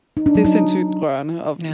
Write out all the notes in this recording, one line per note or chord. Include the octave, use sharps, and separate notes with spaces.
D#4
D4
F#3
D#4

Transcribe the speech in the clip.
det er sindssygt rørende, og Ja.